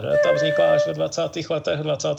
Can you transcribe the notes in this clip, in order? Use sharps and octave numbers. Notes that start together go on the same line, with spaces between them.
D5
C5
D5